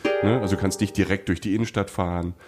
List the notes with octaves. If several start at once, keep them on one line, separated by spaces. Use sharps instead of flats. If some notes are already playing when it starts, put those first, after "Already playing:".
G4 G#4 A#4 D5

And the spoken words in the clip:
Ne? Also du kannst nicht direkt durch die Innenstadt fahren.